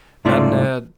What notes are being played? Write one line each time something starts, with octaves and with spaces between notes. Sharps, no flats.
C2 G#2 A3 F4 D5 E5